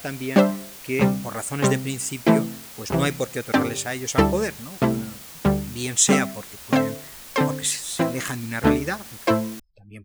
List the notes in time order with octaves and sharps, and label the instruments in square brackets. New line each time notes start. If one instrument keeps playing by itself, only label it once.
[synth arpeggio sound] G3 D4 C5 E5
D2 C3 G3
C3 G3 C4
C3 E3 A3 C4 E4
C2 C3 E3
G2 D3 C4 G4 D5
D2 D3 G3 E4 A4
C2 C3 A3 E4
D2 D3 G3
G3 C4 G4 E5
D3 C4 A4 C5 E5
D3 C4 A4 C5
E3 C4 E4
D2 D3 A3 D4
A2 A3 E4 C5